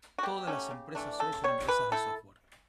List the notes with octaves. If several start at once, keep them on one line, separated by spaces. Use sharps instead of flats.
F#4
B2 G4
F#3 A3 C#4
C#3
E3 A3 D4
C#3 A4
G3 B3 C#5
E3 B4
A3 E4 A4